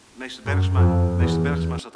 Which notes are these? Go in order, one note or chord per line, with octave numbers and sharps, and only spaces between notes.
F#2
F2
E2